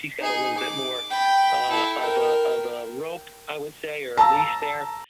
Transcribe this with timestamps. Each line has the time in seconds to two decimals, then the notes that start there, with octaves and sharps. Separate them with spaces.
0.20 D#4 G#4
0.58 D6
1.10 G5 B5
1.70 E4 A4
2.01 A#4 G5
4.17 A5 A#5 E6